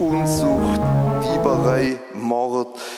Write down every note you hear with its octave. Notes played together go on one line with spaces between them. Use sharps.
D#3
D#2
G#3
C#3
A3
E3
C#3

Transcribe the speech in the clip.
Unzucht, Dieberei, Mord,